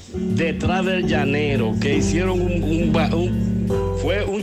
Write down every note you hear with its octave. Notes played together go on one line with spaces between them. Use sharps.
E2 C#3 F#3 A3 F#4
E2 C#3 F#3 A3
A1 A2 F#3 A3 F#4
A1 A2 F#3 A3
G1 G2 E3 G3 E4 G4
G1 G2 E3 G3
B1 A2 F#3 A3
B1 A2 F#3 A3
G1 F#2 E3 G4 B4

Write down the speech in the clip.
detrás del llanero, que hicieron un, un un- fue un